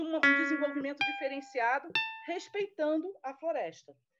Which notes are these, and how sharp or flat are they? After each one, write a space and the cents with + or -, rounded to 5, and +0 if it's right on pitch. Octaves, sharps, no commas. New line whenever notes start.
C#4 +15
G5 +30
A5 +20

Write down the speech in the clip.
um, um desenvolvimento diferenciado, respeitando a floresta.